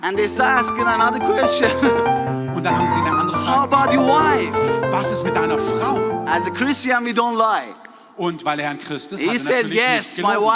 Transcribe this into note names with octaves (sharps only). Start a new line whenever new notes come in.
F2
A3
A3 D6
D6
F2 C6
A#5
A3 A5
F2 G5
F2 D5
F1 C5
A#3 A#4
A#4
C3 G5
G5
C3
C3
G1 A5
A5
G2 A#5
C6
D#3 D#6
G1 D6
G1
C3 C6
D5
F3 D5
A#4
G1 G4
A4
A3
A4
C3
A#4
C3 C5
F2 C5
A3 A#4
A4
A2 A4
G4
A#1 A4
G4
A3
A4
F3 G5
G2 A#5